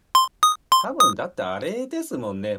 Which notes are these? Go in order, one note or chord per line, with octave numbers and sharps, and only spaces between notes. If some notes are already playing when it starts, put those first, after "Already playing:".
C6
D#6
C6
D#6